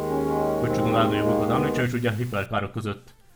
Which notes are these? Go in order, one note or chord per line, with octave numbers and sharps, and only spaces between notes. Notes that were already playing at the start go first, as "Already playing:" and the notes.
Already playing: D#2 D#3 G#3
C#4
C4
A#3
B3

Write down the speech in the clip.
hogy csak a legnagyobbak említsem, és ugye a hiperkárok között